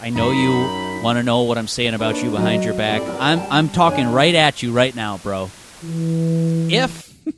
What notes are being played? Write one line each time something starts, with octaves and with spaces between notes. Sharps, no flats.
F#2 D#4 B5
A#3 D4 D#4 B4 C#5
F#3 F#4 A#4 D#5
C4 E4 G4 A4 D5
A#4 B4 D5 G5
G3 G5 A5
D#3 D4 C#5 G#5
E3